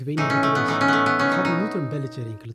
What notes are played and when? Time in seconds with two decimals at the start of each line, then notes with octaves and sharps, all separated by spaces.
0.17 A2 E3 A3 D#4
0.30 C#4
0.43 A3
0.55 B3
0.68 A2 E3 A3 D#4
0.81 C#4
0.88 A3 B3
1.06 B3
1.19 B2 A3 C#4
1.32 D#4
1.45 D#4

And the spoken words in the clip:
weet niet wat er is. Dan gaat, moet er een belletje rinkelen,